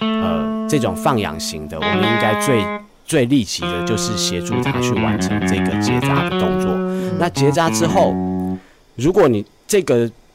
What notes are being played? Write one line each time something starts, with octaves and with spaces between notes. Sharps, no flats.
A3
G#3
F#3
G#3
F3
B2
C#3
B2
A2
G#2
F#2
G#2
F#2
F#2
G#2
B2
C#3
F3
F#3
C#3
A2
F2
F#2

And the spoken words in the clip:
呃，这种放养型的，我们应该最最立即的，就是协助他去完成这个结扎的动作。嗯，那结扎之后，如果你这个